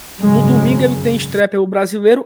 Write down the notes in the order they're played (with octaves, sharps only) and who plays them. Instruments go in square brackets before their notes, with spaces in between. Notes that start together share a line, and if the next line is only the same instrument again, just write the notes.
[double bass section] G#1 F#2 C#3 G#3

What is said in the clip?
No domingo ele tem estreia pelo brasileiro.